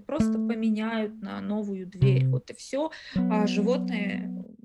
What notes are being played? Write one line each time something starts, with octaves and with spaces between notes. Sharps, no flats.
A3
C3
F#3 B3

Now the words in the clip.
просто поменяют на новую дверь. Вот и все, а животное